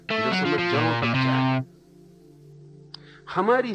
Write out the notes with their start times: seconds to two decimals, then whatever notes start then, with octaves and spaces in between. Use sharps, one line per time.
0.11 A3
0.32 F#3
0.46 F3
0.59 F3
0.73 A#2
1.03 A#2
1.14 C3